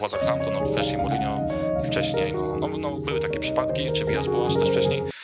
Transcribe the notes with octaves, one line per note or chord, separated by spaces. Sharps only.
C#5
F2 C#3 D#5
C#5
C2 C3 D#3 G#4
F5
C#2 C#3 F5
F#5
F5
F2 D#3 D#5
C#5
D#5
C#2 C3 D#3 F5
D#5
F5
D#2 D#3 A#4
F#4
F#2 D#3 G#4
D#2 C#3 G#4
A#4
C2 C3 D#3 C#5
D#5
D#5
D#2 D#3 C5
A#4
F2 C#3 A#4
G#4
F#4
F#4
F#2 C#3 G#4
A#4
C5
A#4
F2 C#3 G#4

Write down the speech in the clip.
Wolverhampton, no wcześniej Mourinho i wcześniej, no, no, no były takie przypadki, czy Wijasz Boasz też wcześniej,